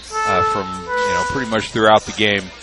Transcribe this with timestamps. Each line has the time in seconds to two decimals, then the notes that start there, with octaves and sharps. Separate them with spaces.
0.12 A4
0.88 B4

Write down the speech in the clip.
uh, from you know pretty much throughout the game.